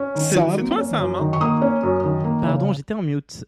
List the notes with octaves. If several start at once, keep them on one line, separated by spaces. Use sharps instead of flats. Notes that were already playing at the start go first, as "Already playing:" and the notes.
Already playing: C#4
D#3
F#3
A#3
C#4
F#2
D#3
C#6
A#3 D#6
C#4
F#2
D#3
A#3
C#3